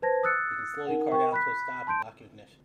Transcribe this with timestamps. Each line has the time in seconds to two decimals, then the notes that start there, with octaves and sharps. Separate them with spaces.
0.02 B4 C5 A5 G#6 A#6
0.23 D#6 E6 F#6 A6 C#7
0.86 D#4 A#4 F#5
1.12 A#4 G5 C#6
1.32 B5 F#6 B6
1.87 A5 C6 G6 D7